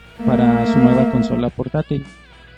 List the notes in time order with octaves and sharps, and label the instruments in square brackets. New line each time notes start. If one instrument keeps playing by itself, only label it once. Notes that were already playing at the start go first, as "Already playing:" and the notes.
[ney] A3 [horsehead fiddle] A#3 E5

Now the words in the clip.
para su nueva consola portátil.